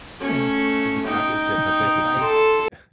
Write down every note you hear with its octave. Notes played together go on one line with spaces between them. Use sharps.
A3 C#4
D#4 G5
A4 C6